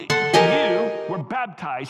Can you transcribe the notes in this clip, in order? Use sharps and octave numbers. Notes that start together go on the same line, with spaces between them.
A4 F#5 C6
G4 A#4 D#5 G#5